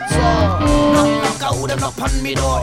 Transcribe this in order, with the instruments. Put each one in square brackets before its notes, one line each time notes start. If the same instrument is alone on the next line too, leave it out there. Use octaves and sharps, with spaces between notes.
[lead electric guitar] F2 [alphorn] D#3
[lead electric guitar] A2 C5 [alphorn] D4
[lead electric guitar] A3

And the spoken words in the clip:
So, Knock, knock, I would have knock on me door.